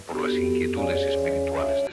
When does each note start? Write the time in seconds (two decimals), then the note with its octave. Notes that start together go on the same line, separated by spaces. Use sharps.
0.11 B3 F#4 G4 A4
0.75 C#4 G#4 C#5 D5 F5 G#5
1.59 C#5 E5 F5